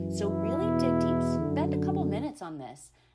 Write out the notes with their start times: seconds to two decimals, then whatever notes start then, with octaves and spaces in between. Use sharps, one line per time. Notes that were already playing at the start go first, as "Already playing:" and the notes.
Already playing: F#2 E3
0.17 E4
0.58 E2 B2
1.40 F#2 D3